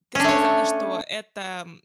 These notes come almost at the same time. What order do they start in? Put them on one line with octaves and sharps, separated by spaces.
C#4 D4 A3 C#5